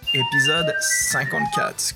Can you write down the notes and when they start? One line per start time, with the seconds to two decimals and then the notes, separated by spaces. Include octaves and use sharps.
0.07 F7
0.20 A#5
0.32 A6
0.45 F7
0.60 D#5
0.73 G6
0.90 B6
1.11 A6
1.25 A#6
1.39 G#5
1.54 D#6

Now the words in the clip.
Épisode 54.